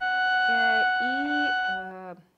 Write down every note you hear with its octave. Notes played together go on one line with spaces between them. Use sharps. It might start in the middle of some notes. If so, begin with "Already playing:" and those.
Already playing: F#5
F#5